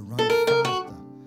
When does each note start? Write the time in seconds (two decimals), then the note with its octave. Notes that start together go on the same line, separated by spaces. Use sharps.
0.19 A4
0.30 A#4
0.47 A#4
0.65 F#4